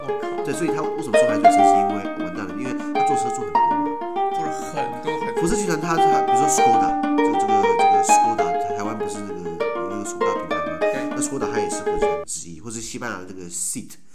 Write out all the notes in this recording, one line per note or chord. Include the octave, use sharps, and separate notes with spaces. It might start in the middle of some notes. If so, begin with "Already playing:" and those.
Already playing: D5
G#4
F4
G#4
D#4
G#4
G#4
G#4
A#4 D#5
D4
D4 F5
G4
D#4
D#4
D#4
D#4
D4
D4
D4
D4
G#4 G5
G#4
G#4
G#4
F4 A#5
D4
A#4
F4
G4
G4
D#4
D#4
A#4 G#5
D#4
A#4
A#4
G#4
G#4
G#4
F4
G4
D#4
G4
D#4
A#4 G5
D4
D4
D4
A#4
G4
G4
A#4
G#4 G5
G#4
D#4 G#5
D#4
G#4 F5
G#4
G#4
D#4
G#4
D#4
G#4
G#4
A#4 D5
F4
F4
F4
A#4 C5
D#4
D#4 D5
D#4
G#4 D#5
D4
D4
D4
G#4
G#4
D#4
G#4
G#4 D5